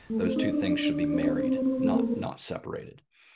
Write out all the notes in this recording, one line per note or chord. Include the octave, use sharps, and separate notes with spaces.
A3
C4
D#4
D4
C4
D4
C4
C4
C4
A3
A#3